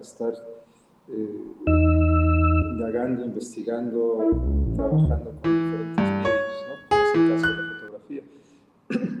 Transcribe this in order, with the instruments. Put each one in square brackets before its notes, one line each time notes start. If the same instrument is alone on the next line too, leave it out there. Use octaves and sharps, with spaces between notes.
[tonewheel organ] E2 D#4 E6
[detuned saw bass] E4
B1
C#2
A1
C#4
D#3
D2
[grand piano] E3
G2
C#5
G#4
E3
F#6